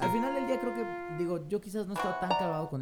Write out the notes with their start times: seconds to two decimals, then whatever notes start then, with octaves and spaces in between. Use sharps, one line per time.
0.02 F4 A#4
1.96 E3 C4 F#4
2.30 D5 A#5